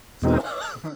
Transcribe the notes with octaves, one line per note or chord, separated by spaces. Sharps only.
E2 B2 G#3 C4 D#4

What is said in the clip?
så jag.